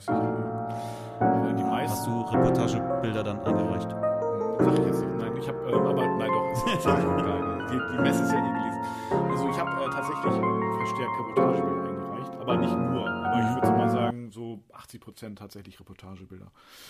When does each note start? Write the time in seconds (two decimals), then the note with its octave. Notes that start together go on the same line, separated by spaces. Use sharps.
0.08 A#1 A2 A3 D#4 F#4 F5
1.20 A#1 A2 F#3 A#3 C#4 F#5
1.77 F#5
2.34 C2 C3 F3 C4 F#4 F5
2.90 C#5
3.46 A2 F3 C4 D#4 D#5
4.03 D#5
4.22 A#4
4.41 A4
4.59 C2 C3 D#3 F#3 A3 A#4
5.73 C#3 F#3 A3 C5
6.01 A5
6.29 C6
6.85 F#1 F2 C#3 F3 D#6
7.42 D#6
7.60 F#6
7.79 F6
7.98 A2 F3 A#3 C#4 F6
8.30 A5
8.36 A#5
8.55 A5
9.11 C#2 C#3 F3 A#5
9.30 C6
9.49 C#6
9.67 F6
9.86 D#6
10.05 C#6
10.24 A2 F#3 A3 C4 C#6
10.43 C6
10.62 A#5
10.81 C6
11.08 C6
11.36 C#3 F#3 A3 C4 F4 C#6
12.50 F#1 F#2 F3 A#3 D#6
13.06 F6
13.25 F#5
13.44 F#5
13.62 A1 A2 F#3 A#3 F#5
13.82 F5